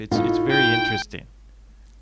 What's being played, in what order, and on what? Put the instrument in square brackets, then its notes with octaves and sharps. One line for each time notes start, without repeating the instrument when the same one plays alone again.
[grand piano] A2 [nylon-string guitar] D#4 F4
[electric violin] G5